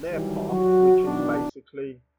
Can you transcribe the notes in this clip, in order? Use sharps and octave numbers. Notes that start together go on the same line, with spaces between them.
D#3 E3 F#3 G3
F#3 F#4
B1 B2 D#3 E3 D4